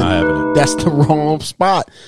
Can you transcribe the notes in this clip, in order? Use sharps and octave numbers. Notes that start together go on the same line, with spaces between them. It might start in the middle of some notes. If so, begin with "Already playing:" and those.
Already playing: A3 D#4 G4
B4